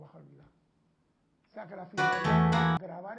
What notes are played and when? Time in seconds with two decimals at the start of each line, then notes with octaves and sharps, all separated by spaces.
1.97 F#4 B4 D5 F#5
2.12 C#5
2.24 E2 A3
2.52 E2 A#3 E4 F#5